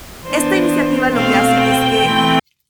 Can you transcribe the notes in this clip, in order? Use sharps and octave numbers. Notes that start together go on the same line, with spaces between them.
E3 B3 D4 C5
C5
B2 A3 C4 F5
G5
E3 A3 C4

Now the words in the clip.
esta iniciativa lo que hace es que